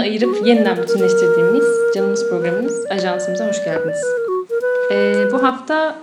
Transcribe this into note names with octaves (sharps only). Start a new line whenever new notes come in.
F#4
G#4
B4
D5
A#4
A#4
A#4
A#4
A#4
B4
A#4
D5
B4
D5
B4
A#4
F#4
A#4
B4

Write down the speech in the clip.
ayırıp yeniden bütünleştirdiğimiz canımız programımız Ajansımıza hoş geldiniz. Ee, bu hafta